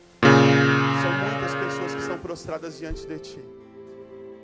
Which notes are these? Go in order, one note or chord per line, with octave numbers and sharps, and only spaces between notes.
A#2 C#3